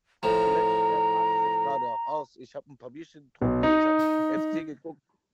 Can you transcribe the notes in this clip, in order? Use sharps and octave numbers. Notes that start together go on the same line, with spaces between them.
A2 F3 A#5
B1
D#4